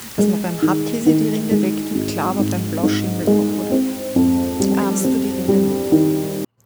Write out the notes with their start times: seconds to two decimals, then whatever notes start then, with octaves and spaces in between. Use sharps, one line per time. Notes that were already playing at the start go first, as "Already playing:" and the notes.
0.18 G#3
0.62 D#3
1.06 D#3
1.51 G#3
1.95 G#1
2.39 G#2
2.83 G#2
3.27 G#3
3.72 C4
4.16 F2
4.60 G3
5.04 C4
5.48 G3
5.92 D#3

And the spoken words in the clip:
dass man beim Hartkäse die Rinde wegtut, klar, aber beim Blauschimmel auch, oder? Oder Ähm, isst du die Rinde mit?